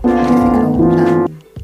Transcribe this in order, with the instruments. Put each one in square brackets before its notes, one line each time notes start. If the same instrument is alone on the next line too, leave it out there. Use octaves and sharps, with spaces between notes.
[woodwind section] D3 F3 A#3 C#4 F4 [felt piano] B3
[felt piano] B3
A3
[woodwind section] D3 F3 A#3 C#4 F4 [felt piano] E3